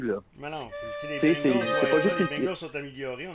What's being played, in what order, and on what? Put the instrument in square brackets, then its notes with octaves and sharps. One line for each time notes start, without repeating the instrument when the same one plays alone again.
[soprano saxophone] D5
[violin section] C#4 C5 [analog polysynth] D#6 G6 A#6